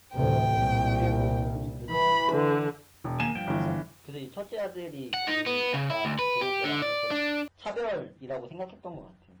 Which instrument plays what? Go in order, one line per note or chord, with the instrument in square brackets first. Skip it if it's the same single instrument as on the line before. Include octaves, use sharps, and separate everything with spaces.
[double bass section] A1 D2 C3 [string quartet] G5
[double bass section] C2 A#2
[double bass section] E3 [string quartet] B5
[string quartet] D3
[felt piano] E1
[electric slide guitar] D#3 A#3 G#5 [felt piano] E7
[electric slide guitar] G2 F3 G5
[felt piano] G1 E3
[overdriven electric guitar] F#5
D#4
B3
C#3
E4
D2
B4
G4
D3
D5
D4